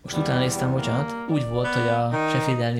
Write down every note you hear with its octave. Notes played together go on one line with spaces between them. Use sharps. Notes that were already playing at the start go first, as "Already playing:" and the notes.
E2 G3
A#3
D5
B3
D#3 D#4